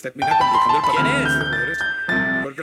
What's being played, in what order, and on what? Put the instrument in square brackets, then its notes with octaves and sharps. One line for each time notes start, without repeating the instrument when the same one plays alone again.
[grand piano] G5
A5
B5
C6
A5
B5
D2 C3 E3 F6
G6
G6
A6
G6
C2 C3 F3 A6